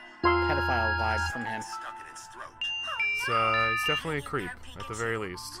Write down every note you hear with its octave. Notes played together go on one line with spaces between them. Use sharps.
E2 F4 G#5 A#5 C6 E6 F6 G#6
F7
D7
D#6
A6
F7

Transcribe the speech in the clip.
pedophile vibe from him. Stuck in its throat. It's, uh, he's definitely a creep, there, at the very least.